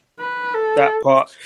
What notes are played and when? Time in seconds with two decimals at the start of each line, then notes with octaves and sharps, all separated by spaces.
0.19 B4
0.54 A4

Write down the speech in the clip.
That part.